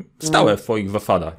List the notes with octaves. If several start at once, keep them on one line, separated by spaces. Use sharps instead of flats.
D#3